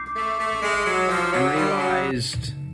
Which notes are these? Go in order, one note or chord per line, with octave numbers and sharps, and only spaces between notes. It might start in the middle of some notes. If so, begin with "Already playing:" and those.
Already playing: D6 G6 C7
A3
A3
G#3
F#3
F3
F#3
G3 C6 D#6 F#6 A6
F#3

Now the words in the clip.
And realized